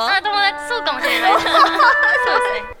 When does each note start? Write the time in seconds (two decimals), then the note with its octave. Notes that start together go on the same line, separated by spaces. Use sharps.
0.22 D4
1.00 E4
1.79 D5
2.17 B4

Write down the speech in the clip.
あ友達そうかもしれない。そうですね。